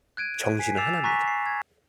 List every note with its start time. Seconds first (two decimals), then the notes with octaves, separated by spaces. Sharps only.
0.17 F#6 G#6 D7 D#7
0.59 G#5 B6 C7
0.77 D6 E6 A6 C7 E7 F7
1.03 G#5 A#5 C#6 F#6 A#6 B6
1.28 C7
1.46 G#6